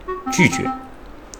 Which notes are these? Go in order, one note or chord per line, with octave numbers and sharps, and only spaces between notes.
F#4
C4
D#4
C4
C4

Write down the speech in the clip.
拒绝。